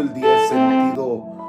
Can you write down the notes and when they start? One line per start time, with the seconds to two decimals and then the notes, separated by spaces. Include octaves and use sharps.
0.23 A4
0.53 C4